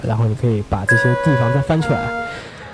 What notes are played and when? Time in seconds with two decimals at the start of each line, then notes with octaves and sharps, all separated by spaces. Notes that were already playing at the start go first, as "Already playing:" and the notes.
0.89 B4 C#5 G#6
1.81 A#3 F5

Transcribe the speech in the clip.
然后你可以把这些地方再翻出来，